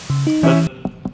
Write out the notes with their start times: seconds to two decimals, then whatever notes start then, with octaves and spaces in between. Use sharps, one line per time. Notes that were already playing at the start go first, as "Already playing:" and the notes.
0.10 C#3
0.27 D#4
0.43 E3 C#4 E4